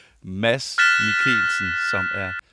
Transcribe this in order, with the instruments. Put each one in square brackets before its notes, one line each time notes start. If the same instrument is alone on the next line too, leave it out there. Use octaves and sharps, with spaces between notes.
[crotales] F6 F#6 A6 B6 E7